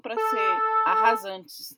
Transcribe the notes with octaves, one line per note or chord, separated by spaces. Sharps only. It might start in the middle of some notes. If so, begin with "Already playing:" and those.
A4